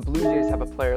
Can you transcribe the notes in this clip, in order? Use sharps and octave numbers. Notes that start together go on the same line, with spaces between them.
D#4 G#4 E5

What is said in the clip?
Blue Jays have a player